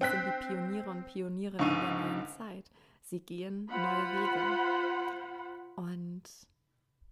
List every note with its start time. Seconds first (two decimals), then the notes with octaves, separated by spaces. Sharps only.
0.01 C4 G5 F#6 B6
1.59 C#2 G#2 D3 C#6 E6 D#7
3.69 F4 C5 F#5 B5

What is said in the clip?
Es sind die Pioniere und Pionierinnen der neuen Zeit. Sie gehen neue Wege. Und